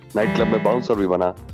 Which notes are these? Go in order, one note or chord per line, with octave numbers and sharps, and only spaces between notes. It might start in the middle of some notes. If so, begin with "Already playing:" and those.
E3 G3